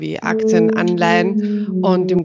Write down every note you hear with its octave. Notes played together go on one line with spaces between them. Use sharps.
A3
A3
G#3
F#3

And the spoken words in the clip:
wie Aktien, Anleihen und dem